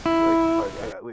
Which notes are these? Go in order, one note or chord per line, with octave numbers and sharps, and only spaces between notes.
E4